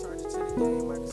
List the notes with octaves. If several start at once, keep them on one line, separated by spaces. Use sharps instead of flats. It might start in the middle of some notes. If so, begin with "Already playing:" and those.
Already playing: F#4 G#4 A#4 B4
E4
G#4
F#4
G#4
B3 E4 A#4 B4
B4
C#5